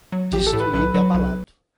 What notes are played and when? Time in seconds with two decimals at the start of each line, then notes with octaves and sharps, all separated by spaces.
0.12 F#3
0.32 A1 G4
0.47 A4
0.53 A2
0.60 B4
0.74 B1 B4
0.94 F#3
1.14 B1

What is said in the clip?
destruído e abalado.